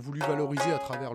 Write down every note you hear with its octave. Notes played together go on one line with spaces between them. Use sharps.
C#3 F#3 C#4
G#3 C#4 G#4
C#3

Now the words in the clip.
voulu valoriser à travers